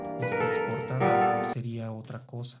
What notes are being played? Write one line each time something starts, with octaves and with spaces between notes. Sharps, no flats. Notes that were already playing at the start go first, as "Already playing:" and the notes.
Already playing: E3 G3 A#3 D4 A#4
B4
A#4
A4
A#4
A#2 G3 B3 A#4
A4